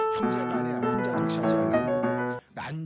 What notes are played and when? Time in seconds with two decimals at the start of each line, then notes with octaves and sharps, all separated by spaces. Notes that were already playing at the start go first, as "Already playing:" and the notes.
Already playing: A4
0.23 B2
0.53 B2
0.83 B2 A4
0.98 B4
1.13 A2 E3
1.43 A2 E3 C#5
1.73 B2 D#5
1.88 C#5
2.03 B2 C#5
2.18 B4